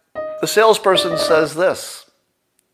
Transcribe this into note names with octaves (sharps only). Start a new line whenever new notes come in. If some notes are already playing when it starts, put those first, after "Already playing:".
D#5
D5
D#5
D5
D#5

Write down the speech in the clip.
the salesperson says this